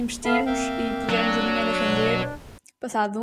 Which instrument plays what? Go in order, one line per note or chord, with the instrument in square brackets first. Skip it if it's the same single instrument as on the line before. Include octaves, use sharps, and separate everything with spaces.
[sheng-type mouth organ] B3 E5 B5 [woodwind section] A4 F5
[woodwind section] A#3 C4 [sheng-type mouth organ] E5 F5 G5
[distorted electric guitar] F#3 [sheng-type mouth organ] D4
[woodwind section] B2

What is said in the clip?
investirmos e pusermos o dinheiro a render, passado